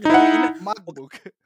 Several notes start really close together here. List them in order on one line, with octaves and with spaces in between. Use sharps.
D#4 E4 F#5